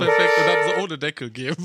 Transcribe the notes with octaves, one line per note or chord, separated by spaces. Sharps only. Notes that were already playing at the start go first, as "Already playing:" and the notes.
A4 A#4 D5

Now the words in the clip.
perfekt. Und dann so ohne Deckel geben.